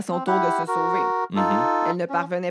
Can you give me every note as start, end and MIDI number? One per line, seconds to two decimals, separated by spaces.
0.11 0.24 60
0.27 0.63 64
0.27 0.63 67
0.27 0.63 78
0.68 1.24 66
0.68 1.24 70
1.36 1.91 63
1.36 1.91 65
1.36 1.91 69
2.10 2.25 61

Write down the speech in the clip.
son tour de se sauver. Mhm. Elle ne parvenait